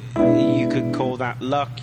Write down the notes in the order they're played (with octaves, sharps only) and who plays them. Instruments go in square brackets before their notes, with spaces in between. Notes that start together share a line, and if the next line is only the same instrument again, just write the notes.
[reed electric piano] B2 G#3 B3 D4 [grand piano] E4